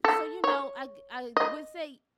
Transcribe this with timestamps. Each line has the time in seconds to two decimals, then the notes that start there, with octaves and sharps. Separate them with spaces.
0.05 A4
0.44 C#5
1.37 D#5